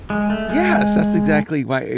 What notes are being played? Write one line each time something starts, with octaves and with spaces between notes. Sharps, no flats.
G#3
A3
G#3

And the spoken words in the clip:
Yes, that's exactly why.